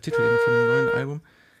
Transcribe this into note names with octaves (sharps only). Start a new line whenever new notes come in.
A#4